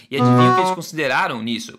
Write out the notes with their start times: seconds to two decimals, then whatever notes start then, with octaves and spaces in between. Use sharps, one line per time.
0.18 B2 B3
0.38 F#4
0.57 F#3